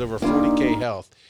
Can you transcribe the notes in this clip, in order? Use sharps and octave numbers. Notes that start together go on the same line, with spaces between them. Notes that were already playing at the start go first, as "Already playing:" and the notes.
G3 A#3 D4 D#4 F4